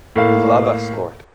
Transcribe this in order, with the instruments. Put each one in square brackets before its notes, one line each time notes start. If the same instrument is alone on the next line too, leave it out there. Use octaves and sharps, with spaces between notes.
[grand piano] A2 A#3 F5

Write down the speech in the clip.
You love us, Lord.